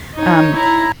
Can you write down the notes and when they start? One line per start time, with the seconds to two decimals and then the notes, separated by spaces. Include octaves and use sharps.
0.14 D#4 C#5
0.53 E4 A#5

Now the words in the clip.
um,